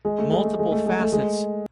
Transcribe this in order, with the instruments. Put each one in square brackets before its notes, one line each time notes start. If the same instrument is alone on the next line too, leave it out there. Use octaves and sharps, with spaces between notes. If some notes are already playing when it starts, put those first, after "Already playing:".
[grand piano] G#3
A3
G#3
A3
G#3
A3
G#3
A3
G#3